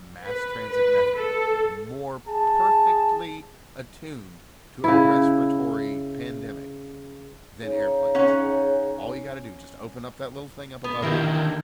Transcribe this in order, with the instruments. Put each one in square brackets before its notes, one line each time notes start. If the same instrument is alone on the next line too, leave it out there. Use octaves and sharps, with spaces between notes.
[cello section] B4
B4
A4
[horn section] G#4 A5
[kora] C#3 E4
[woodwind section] C#3 D#4
[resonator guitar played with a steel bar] C#4 F#5
B3
[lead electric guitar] D3 D#3 [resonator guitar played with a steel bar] A#3 E4 G4